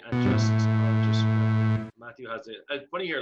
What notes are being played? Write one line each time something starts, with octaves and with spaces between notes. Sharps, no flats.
B2
G2
A2